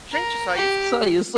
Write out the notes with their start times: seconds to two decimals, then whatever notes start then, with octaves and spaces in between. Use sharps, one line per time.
0.12 A#4
0.55 G4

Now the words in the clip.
Gente, só isso? Só isso.